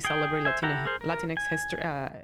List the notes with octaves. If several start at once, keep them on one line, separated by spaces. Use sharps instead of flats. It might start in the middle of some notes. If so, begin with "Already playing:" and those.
G#4 G5
C5 E5 G#5
E4 G4 A4 F#5 A#5
G#4 A#4 C5
A#4
G#5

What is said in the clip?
celebrate Latina, Latinx history, uh,